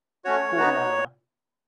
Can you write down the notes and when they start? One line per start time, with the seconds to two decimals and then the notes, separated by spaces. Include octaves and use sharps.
0.25 A3 C#4 F#4 C#5
0.57 B3 D#4 F#4